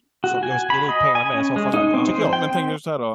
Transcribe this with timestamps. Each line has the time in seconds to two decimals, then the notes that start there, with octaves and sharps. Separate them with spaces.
0.24 F#4
0.43 G#5
0.70 B5
0.89 D#5
1.15 G#5
1.33 C#4
1.56 G#3
1.74 D#4
1.94 C4
2.08 C5
2.33 G5
2.49 C4